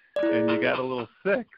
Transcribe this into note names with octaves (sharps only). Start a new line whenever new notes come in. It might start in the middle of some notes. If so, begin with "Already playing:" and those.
D5
E4
G#4